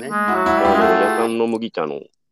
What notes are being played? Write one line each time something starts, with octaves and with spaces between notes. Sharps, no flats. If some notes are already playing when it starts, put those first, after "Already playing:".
G#3
E4 F#4
F#3
E4 F#4
G3
F4 G4
G#3
A3 F#4 G#4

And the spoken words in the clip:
ね。あの、夜間の麦茶の